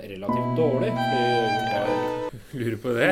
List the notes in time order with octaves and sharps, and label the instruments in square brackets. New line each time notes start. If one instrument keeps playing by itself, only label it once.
[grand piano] B2 B5 [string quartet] A#3 E4
[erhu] G5
[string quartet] D#4 A4 B4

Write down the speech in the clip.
relativt dårlig. Fordi hun var Lurer på det.